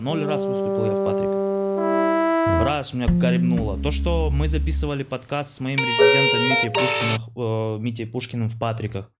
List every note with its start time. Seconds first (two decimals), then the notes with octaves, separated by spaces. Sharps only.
0.11 G3
1.79 E4
3.08 F3
3.57 C#2
5.79 A#4
5.99 G#4 B4 C#5
6.51 F5
6.75 G4 A4 D5 A#5 C6
7.01 C#3 A4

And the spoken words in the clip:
Ноль раз выступил я в Патрика. Ага. Раз меня коребнуло. То, что мы записывали подкаст с моим резидентом Митей, Пушкиным, э, Митей Пушкиным в Патриках.